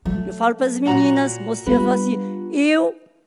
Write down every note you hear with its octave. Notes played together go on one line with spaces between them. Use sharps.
F#3 A3
A#2 F#4 F#5 A#5
G3 B3 D4 F4 B4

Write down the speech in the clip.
Eu falo para as meninas, mocinhas, falo assim, eu,